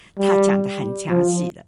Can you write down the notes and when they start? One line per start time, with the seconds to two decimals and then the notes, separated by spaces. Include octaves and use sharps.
0.19 G3
1.10 F3